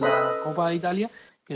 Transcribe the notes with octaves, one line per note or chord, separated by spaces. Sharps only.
C#4 A4 B4 C5 D#5 B5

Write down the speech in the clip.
la Copa de Italia, que